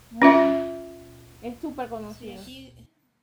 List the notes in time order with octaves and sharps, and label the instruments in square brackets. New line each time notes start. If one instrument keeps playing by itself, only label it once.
[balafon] C#4 F4 E5